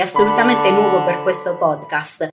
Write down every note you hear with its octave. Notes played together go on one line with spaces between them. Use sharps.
D3 B5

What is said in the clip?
assolutamente nuovo per questo podcast.